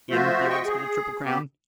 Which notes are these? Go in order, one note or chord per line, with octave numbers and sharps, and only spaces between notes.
F3 A3 F4 F#4 C5 E5
D#5 G5 C#6
G#4
B2 B3 G4